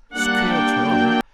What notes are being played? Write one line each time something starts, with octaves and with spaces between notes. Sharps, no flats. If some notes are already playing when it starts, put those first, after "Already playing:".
G3 A#3 D4 F#5
G5
F#3 A#3 D4